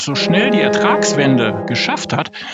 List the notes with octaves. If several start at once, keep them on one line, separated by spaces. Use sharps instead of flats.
E3 F3 G3 G#3